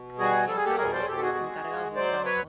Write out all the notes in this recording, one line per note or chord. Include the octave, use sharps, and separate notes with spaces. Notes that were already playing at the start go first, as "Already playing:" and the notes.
Already playing: B2
G3 F#4 G#4
G3 A4
G#4
G4 A4
B2 G#4 A#4
C5 D5
G#4
B2 G4 A4
A4
F#4 G#4
G#3
G#3
F#3 C5 D5
B4 C#5